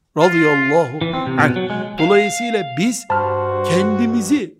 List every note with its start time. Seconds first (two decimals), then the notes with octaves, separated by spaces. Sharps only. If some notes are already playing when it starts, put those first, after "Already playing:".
0.21 F4
1.01 E3
1.14 C4
1.26 C3
1.39 B2
1.56 F#3
1.70 G#3
2.00 F5
3.10 G2 F#4 C5 A5 B5 F6